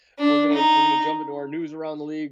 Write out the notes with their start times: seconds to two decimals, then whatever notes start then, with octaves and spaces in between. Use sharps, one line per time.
0.19 D4
0.53 D#4